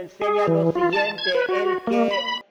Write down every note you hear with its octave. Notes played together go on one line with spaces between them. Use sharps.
G#4
E3
F4
A5
G#6
B4
F#4
A#3
B5